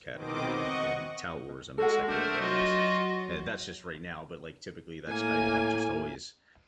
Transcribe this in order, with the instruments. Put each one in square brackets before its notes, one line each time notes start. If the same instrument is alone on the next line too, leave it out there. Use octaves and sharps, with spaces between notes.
[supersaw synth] B2 D#3 C4 D#5 D6
D#5 F#5 C#6
[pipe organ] G#3 F#4 [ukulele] A4 F#5
[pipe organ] A3 A#4 C5 [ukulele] D4
[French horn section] F#3 [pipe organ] F4 F#4 D#5
[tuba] A2 [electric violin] A#3 G#5